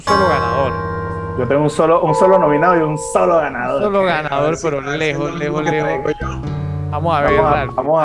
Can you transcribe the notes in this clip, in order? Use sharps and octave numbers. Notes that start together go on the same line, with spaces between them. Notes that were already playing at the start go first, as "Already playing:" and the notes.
E2 G2 C#4 A#4 C6 G6
A#4 C5 A5 B5
G#5
C2
F#2 D3
C2 A#2 G#4 C#6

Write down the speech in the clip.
solo ganador. Yo tengo un solo, un solo nominado y un solo Un ganador. solo ganador, pero lejos, lejos, lejos. Vamos a ver, Vamos a, vamos